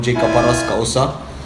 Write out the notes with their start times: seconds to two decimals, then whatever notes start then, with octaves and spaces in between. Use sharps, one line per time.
0.16 C4 E4 F4 G#5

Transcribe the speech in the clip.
J Caparas kausa